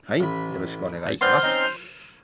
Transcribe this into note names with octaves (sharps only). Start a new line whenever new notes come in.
A1 B5
B3 C4 D4 C6 F6 G6
C4 C#4 D#4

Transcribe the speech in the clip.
はいよろしくお願いします。